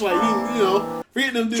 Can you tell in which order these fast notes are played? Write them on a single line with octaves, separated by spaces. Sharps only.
D4 C4 A#3 E3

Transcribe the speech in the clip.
Like, you, you know, forget them dudes.